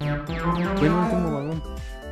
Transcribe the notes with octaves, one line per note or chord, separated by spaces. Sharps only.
D3
E3
F3
F3
G3
G3
A3
A#3
A3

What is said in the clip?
Fue en Último Vagón.